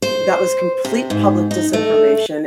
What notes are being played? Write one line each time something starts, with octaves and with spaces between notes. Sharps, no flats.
C5
C3
G#2
D#4
A3